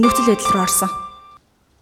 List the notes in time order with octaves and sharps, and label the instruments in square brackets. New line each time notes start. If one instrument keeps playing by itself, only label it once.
[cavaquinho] G4 C5 D6
D6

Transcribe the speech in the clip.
нөхцөл байдал руу орсон.